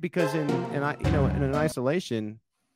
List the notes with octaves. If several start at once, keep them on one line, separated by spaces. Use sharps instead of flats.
G#4 C5 E5 A5 G6
C3 F3 A#3 F#4 A#4
E6
D2 G2 C#3 F#3 C5 F#5
G2 B3 D#5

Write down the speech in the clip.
Because in and I, you know, in an isolation,